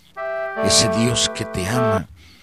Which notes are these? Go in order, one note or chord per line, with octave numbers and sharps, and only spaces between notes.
G4 E5
A3 D5
G4 B4
A3
G4 A4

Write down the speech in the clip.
Ese Dios que te ama,